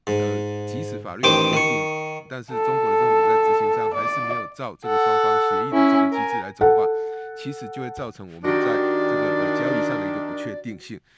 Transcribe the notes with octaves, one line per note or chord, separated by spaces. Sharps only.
G#2
A1 D#3 C5 G5 D6
D#3 C#6
A4
D5
A4 F#5
C#4 E4
A#4 G#5
A4 F#5
D#3 D4 F#4 G4 D5